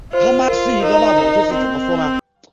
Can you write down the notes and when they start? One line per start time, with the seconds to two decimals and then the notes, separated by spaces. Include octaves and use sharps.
0.13 F4 C5
0.48 F4 A#4
0.83 D#4 A#4
1.18 A#4
1.53 C4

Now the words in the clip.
他妈是一个那种就是怎么说呢？